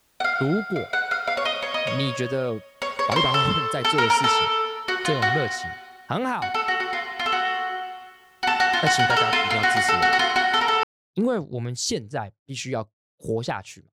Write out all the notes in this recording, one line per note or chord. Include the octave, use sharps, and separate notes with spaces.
F#5
F5
F5
F#5
F5
F5
C#5
D#5
C#5
D#5
C#5
C#5
C#5
C#5
C5
A4
A4
A#4
A#4
A4
F#4
F4
F#4
F#4
A4
F#4
F#4
F4
F4
A4
F#4
F#4
A4
F#4
F4
F#4
F#4
A#4
A4
F4
F4
F#4
F#4
A4
F#4
F#4
F4
F#4
A4
A#4
A4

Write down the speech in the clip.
如果你觉得法律白话文在做的事情，这种热情很好，那请大家一定要支持我们，因为我们现在必须要活下去。